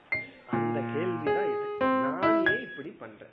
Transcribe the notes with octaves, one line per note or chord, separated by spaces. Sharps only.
C7
A#2
G#4
C4
E4
G#6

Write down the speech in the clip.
அந்த கேள்விதான் இது. நான் ஏன் இப்படி பண்றேன்?